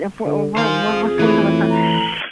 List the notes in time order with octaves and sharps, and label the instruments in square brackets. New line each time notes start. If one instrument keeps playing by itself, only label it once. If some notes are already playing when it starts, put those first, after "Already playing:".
[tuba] D3
[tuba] D#3 [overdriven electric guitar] C5 F5 [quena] G#5
[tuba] F2 [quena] G#4
[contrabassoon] A2 [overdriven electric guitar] E3
[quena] A#5